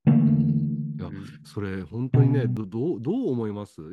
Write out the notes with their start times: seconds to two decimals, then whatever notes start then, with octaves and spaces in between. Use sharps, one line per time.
0.07 D3 E3 A3 A#3
2.14 B2